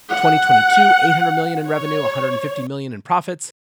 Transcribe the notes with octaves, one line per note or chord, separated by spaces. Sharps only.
F#5
C#5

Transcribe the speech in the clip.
2022, 800 million in revenue, 150 million in profits.